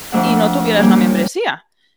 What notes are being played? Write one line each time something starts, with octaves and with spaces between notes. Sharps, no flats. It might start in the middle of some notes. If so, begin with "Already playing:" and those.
F2 A3 D4 F#5
G3 A#3 C#4 G4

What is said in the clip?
y no tuvieras una membresía?